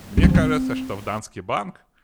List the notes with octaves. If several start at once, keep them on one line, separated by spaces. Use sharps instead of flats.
D4
G3
F3
C4